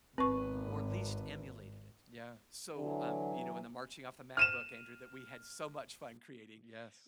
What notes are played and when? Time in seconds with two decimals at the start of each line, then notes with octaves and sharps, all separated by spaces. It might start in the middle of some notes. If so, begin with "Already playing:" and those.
0.18 G#1 C4 B4 C#6
2.77 D3 E3 F#3
4.37 F6 D#7 E7